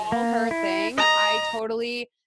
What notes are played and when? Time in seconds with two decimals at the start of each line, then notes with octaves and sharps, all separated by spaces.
0.12 A#3
0.51 E4
0.98 D#5 A#5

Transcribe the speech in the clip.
all her thing, I totally